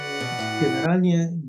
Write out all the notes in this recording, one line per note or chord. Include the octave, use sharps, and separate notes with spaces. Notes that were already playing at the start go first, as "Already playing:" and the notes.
Already playing: F#4 B4 D5 F#5
B2
A2